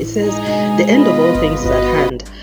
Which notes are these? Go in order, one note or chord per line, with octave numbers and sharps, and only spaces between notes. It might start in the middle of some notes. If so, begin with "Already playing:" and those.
G#3 D#4 G#4
B3 F4 B4 D#5
B3 F#4 B4 D#5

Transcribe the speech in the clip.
It says, "The end of all things is at hand.